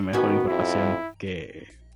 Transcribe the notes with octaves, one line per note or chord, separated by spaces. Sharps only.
D#3 B3 C#4 F#4
F2 E4